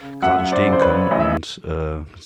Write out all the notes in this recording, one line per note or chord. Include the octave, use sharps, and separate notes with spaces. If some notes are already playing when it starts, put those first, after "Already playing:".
Already playing: C#3
F#2 E5 F#5
C5 D5
C#3
C5
B4 C#5
A1 D#5
E5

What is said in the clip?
gerade stehen können und äh,